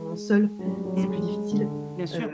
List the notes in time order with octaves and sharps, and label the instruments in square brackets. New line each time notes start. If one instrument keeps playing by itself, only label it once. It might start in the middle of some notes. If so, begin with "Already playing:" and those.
Already playing: [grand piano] G#3
F#3
G3
F#3
G3
G#3
D3